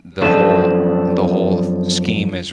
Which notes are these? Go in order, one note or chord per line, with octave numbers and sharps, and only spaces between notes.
F#2 F3 D4 A4